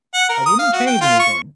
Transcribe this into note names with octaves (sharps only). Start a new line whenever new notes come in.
F#5
A#4
D#6
F5
F#4
G5
F4
C#6